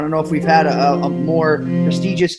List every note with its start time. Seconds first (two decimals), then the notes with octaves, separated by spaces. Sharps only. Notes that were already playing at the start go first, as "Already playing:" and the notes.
0.19 D#3 F3
0.43 G4
0.68 D3
0.91 F4
1.15 C3
1.40 C3
1.63 C3 F3
1.87 D#4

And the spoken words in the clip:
don't know if we've had a, a more prestigious